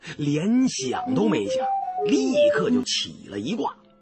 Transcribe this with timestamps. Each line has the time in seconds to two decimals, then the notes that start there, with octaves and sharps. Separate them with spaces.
0.78 G4
0.91 F#5
1.05 C4
1.19 D#4
1.45 C5
1.60 G5
1.80 F#5
1.99 G#4
2.14 C4
2.32 D5
2.53 A4
2.67 B3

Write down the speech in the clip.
连想都没想，立刻就起了一卦，